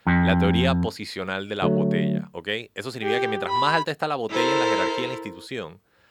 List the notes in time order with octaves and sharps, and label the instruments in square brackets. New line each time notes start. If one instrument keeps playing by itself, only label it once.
[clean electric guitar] F2
[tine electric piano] D3 F#3 A3
[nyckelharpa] G4
B5
[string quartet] E4 A4 A#4 C5